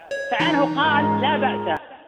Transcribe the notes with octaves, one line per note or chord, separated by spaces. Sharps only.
C#5
E3 D#4
G#2 G#3 C#4 F4 A#4
F3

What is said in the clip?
فعنه قال لا بأس